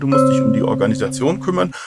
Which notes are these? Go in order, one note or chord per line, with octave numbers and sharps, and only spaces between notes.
C#3 C4 C5 C#5 E6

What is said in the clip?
Du musst dich um die Organisation kümmern.